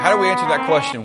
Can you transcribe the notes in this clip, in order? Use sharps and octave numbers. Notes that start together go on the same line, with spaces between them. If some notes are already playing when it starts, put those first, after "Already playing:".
Already playing: B3
A#3
C4
C#4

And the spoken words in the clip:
How do we answer that question?